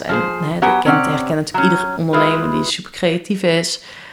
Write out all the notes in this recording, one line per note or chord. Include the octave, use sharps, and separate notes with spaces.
F3 G#4 C5
F#3 B3 G4 B4 F#5 G#5
C3 C4 C#4 D5 F#5
F#3 C#4
G#3 E4 F4 B4